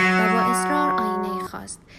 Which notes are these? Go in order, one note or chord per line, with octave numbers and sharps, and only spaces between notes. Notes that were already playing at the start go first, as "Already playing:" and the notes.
Already playing: F#3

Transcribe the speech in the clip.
و با اصرار آینه خواست